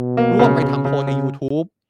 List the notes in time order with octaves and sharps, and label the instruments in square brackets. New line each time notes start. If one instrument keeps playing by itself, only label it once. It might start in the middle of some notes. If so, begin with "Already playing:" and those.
Already playing: [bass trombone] B2
[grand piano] A#3
C#3
C#3
C#3
C#3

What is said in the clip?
ร่วมไปทำโพลใน YouTube